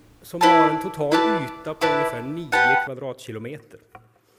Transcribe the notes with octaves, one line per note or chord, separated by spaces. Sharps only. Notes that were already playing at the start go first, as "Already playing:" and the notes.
E4 B4 D5 A5
E4 B4 D5 A5
E4 B4 D5 A5
G4 B4 F#5 A5